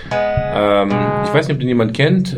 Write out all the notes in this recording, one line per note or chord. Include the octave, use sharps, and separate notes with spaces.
G#3 B3
B2 G#3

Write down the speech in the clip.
Ähm, ich weiß nicht, ob den jemand kennt.